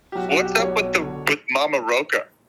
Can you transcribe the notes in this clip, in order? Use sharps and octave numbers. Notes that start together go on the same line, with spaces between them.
G4
B1 F#4
F#4
B2
G4
B1 C#5
B2
D3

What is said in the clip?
What's up with the with Mama Roca?